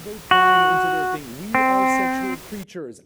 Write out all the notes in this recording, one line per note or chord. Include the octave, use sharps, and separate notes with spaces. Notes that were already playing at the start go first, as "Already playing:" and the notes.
F#4
C4